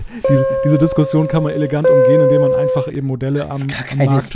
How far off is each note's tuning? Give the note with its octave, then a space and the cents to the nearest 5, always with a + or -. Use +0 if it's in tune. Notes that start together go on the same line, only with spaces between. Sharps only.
C5 +45
C5 -35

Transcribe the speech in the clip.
diese, diese Diskussion kann man elegant umgehen, indem man einfach eben Modelle am, am Markt